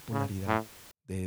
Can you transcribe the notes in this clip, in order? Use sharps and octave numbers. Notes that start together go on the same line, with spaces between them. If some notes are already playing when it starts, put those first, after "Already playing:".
C#3
A2